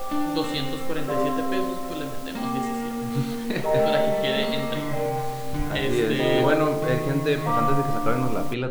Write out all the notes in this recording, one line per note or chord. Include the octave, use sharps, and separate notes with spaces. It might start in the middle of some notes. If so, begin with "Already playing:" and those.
Already playing: C5 G5 D6
D4
C4
G4 D5 F5 C6
A#3 C5 G5 D6
G4 A#4 D#5 G5 A#5
A3
A3
G3
A3
A#3
A#3
D3
C3 A#4 D5 G5
D3
F4 A4 C5 D#5 G5
D#3
D#3
D3 C5 F5 A#5 D6